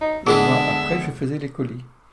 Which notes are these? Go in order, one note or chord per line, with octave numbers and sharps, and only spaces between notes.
D#4
D3 G#3 B3 D4 G#4 E5 E6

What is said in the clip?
Et moi, après, je faisais les colis.